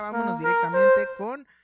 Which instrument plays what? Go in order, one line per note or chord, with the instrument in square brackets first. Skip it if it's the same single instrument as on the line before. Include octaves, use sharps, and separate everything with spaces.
[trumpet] A#3
A#4
C5